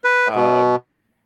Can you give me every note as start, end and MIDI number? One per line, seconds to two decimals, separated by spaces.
0.04 0.28 71
0.36 0.76 47